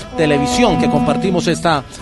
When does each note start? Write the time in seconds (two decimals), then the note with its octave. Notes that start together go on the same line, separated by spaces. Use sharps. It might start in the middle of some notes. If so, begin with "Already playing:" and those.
0.13 B3
0.75 E3 A#3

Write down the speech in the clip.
televisión que compartimos esta